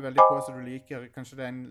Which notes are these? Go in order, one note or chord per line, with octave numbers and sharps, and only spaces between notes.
C5 D#5 G5 G#5 B5 D6